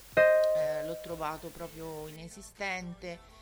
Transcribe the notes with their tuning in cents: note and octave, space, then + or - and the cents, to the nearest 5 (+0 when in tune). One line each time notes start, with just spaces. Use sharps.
C5 +0 D#5 +0